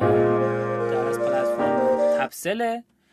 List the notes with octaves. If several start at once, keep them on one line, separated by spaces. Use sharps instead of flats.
A#2 G#3 C4 F4 G#4 D#5
C5
A#4
D5
A#3 D#4 G4 A#4 D5
C5
D5